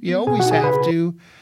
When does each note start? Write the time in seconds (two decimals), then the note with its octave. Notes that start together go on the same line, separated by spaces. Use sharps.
0.09 B3
0.27 B2 G#4 G#5
0.40 F#4 F#5
0.46 D#4
0.51 G#4 G#5
0.64 C#3 B4 B5